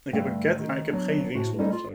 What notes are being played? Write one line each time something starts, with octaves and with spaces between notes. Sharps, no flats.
G2 D3 A3 F5 G5
D#3
F#3 B3 D4
A2 F#4 C5 A5
G3 C#4 D#4 A4 C5 D#5
F4